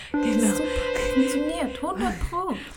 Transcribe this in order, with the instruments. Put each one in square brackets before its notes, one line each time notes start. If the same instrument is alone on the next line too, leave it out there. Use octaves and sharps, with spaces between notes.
[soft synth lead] D4 [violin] B4 C5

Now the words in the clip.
Genau. Super. Funktioniert. 100 Pro.